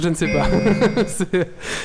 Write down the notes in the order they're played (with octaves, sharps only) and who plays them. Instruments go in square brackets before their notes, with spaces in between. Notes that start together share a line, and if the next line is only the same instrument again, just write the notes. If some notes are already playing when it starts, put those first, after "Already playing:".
[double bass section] F#2 C3 D#3 [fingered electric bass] G#3 [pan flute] C5 [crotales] C7 C#7 D#7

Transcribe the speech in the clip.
Je ne sais pas.